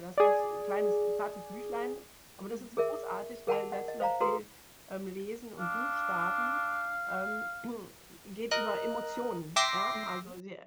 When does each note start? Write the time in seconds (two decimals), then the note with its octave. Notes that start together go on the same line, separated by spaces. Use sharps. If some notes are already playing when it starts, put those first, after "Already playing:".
0.18 G#4 D5
2.77 G#4 A#4 E5
3.47 G#4 A#4 F#5 A5 B5
3.72 F#5
3.88 D#5
4.00 C5 F5 A#5
4.20 F#4 G#4 A4 B4 A#5 C6
5.59 D4 F5
8.51 A#4 D#5 F#6
9.56 E5 G5 C6 D6 A#6 C7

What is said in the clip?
das ist ganz kleines, zartes Büchlein, aber das ist Mhm. großartig, weil da zum Beispiel ähm, Lesen und Buchstaben ähm, geht über Emotionen. Ja, Mhm. also sie,